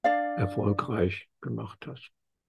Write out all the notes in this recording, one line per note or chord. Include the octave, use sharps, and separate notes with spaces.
D4 D5 F5